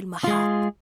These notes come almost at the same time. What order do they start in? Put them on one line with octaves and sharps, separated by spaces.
F4 G#3 G#4